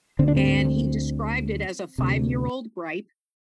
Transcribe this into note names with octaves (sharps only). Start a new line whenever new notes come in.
D2 D3 C4
D4
C4
D2 C3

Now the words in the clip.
mm-hmm. and he described it as a five year old gripe